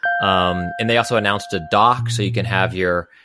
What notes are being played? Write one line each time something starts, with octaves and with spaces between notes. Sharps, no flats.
F5 G6
A#2